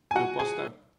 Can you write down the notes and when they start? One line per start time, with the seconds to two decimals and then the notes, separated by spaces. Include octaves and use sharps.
0.11 G#5
0.16 F#4 F#5
0.39 G#4 G#5